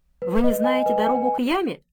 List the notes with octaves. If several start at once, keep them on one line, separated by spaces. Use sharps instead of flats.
B4
D#5
G#5
B4
G#5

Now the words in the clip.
Вы не знаете дорогу к яме?